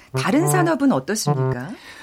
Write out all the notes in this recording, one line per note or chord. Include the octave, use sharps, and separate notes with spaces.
C3
D3
D3
C3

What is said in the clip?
다른 산업은 어떻습니까?